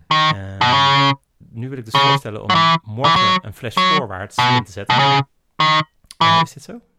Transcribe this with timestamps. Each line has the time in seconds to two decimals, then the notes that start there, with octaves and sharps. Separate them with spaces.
0.11 D#3
0.61 B2
0.72 C#3
1.95 C#3
2.50 F#3
2.55 E3
3.05 E3
3.16 F#3
3.77 F#3
4.39 B2
4.90 B2
4.99 C#3
5.60 D#3
6.21 E3